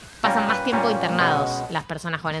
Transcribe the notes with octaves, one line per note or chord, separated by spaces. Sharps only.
A#2 G3 A#3 C#4 A#4
B4
A#2 G3 A#3 C#4 C#5
B2 G#3 C#4 D#5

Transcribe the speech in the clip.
pasan más tiempo internados las personas jóvenes.